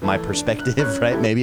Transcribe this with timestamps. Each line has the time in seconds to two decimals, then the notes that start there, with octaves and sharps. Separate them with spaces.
0.02 E3 A3 A5
0.33 D4
0.60 F#6
0.78 C#4 C#5 F#6
1.11 E4 G4 A4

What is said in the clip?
my perspective. Right? Maybe